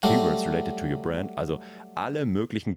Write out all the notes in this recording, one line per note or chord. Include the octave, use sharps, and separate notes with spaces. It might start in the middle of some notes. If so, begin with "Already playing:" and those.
F#3 G3 A3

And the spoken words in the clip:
Keywords related to your brand. Also alle möglichen